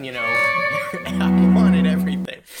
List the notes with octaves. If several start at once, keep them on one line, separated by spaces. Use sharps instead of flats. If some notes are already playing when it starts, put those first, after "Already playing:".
C#5 D5
E2 F#3